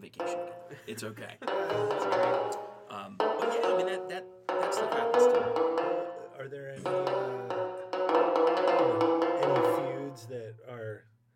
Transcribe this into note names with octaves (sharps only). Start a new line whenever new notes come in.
F3
G3
G#3
G3
G3
F#3
G3
G#3
A3
A#3
F#3
F#3
G3
A3
A#3
B3
A#3
E3
F3
F#3
G3
F#3
F#3
E3
F3
E3
F3
F#3
F3
E3
E3
F3
F#3
E3
F3